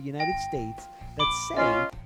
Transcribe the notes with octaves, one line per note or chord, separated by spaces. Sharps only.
G5 A#6
B5 D6 D7
C#4 F4 D#5